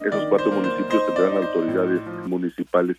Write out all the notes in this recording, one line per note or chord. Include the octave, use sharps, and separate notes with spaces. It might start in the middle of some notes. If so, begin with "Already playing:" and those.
Already playing: A#3 D4 D#5
D#3 D5
C5
A#3
C5
D#4 C5
D5
D#4
C5
A2
F3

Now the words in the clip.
esos cuatro municipios tendrán autoridades municipales